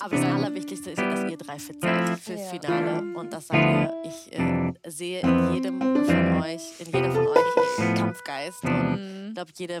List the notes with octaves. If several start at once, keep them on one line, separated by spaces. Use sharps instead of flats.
C3 E3 B3 D4
G3 B3 E4 G4
F3 A3 C4 E4
E3 A3 D4 F4
D2 D3 F3 B3 E4 F4
F2 C3 E3 G3 D4
F2 E3 B3 C4
C4
D4
F2 E3 G3 C4 E4
F2 C3 F3 B3 G4
A4
B4
B4
A2 F3 B3
E2 C3 F3 B3 D4